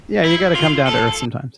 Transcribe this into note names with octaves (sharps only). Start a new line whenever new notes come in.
E4
F4
A4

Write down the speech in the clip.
yeah, you got to come down to earth sometimes.